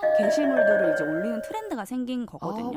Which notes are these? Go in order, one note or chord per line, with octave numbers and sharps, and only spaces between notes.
D#5 F5
D5 E5
D5 E5
C#5 D#5
C5 D5
B4 C#5